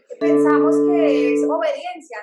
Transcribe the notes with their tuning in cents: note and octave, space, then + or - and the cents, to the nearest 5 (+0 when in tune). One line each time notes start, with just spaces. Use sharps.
D4 -15 A4 +0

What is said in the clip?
pensamos que es obediencia,